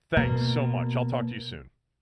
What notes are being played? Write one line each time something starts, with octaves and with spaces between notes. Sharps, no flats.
B2 A#3